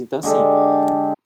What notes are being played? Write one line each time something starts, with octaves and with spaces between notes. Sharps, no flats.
D3 G#3 G4 A4